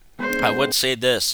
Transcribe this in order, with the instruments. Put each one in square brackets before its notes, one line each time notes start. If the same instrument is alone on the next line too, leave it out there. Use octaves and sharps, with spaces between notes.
[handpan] G#3 B3 [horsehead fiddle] C5
[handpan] B3 D4
A3 C4
G#3 B3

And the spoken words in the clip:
I would say this.